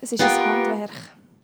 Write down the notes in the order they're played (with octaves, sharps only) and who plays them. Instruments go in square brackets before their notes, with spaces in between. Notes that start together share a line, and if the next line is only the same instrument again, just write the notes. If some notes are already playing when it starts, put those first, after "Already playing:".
[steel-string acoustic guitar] B3 F4 G4 A#4 B4